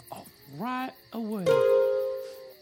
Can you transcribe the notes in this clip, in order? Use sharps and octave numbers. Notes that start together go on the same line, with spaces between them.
G#4 A#4 C5